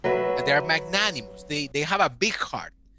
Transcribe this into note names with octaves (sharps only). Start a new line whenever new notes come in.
F#3 B4 E5